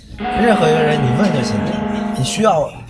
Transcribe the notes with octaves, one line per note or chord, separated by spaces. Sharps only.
G#3 A#3 F#5